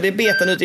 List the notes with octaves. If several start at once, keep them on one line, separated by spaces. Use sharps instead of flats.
G6